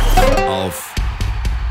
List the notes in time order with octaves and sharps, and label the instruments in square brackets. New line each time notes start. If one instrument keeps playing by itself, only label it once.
[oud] F#4
C4
C#4
D#4
G4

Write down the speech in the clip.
auf